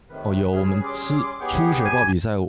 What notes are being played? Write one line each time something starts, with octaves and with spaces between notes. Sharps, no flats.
A2 C3 D#3 B4
G3 C#4 G#4
C6 D6
B3 D#4 G4 G#4 C#5 G5 C#6
G#5